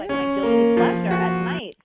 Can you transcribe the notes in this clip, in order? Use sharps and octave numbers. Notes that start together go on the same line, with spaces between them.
C#4
A#3
F3
F#4